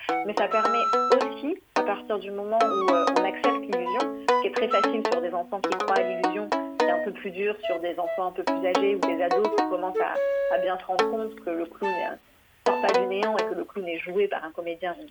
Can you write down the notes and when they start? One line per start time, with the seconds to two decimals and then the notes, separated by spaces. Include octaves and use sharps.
0.09 E3 F#5
0.37 F#3
0.51 E6
0.65 G#3
0.93 B3
1.12 B3
1.21 A3 C#4
1.76 B3 D#4
2.60 A3 C#4 E6
2.71 D#6
2.81 C#6
2.88 C#4 E4 D#6
3.07 C#4
3.16 B3 D#4
3.44 A3 C#4 C#6
3.73 B3
3.86 B5
4.00 A3 C#4
4.28 B3 B5
4.56 B3
4.71 E6
4.84 A3 C#4
5.05 A3
5.12 B3
5.64 E3
5.72 F#3
5.80 G#3
5.88 A3
5.96 B3 E5
6.24 D#4 F#4
6.52 C#4 E4
6.79 B3 D#4 D#5
7.63 E5
8.05 E5
8.47 C#4 E4
8.75 A3 C#4
9.03 C#4 E4
9.31 F#4 B4
9.45 E4
9.51 G#4
9.58 D#4 F#4
9.94 A4
10.15 C#5
10.99 A3 C#4
11.83 A5
12.66 B3 A5
12.89 A3
12.94 B3
13.23 A3
13.39 A3